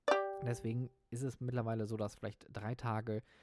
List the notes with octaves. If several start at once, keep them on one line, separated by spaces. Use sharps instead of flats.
G4 D5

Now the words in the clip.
Deswegen ist es mittlerweile so, dass vielleicht drei Tage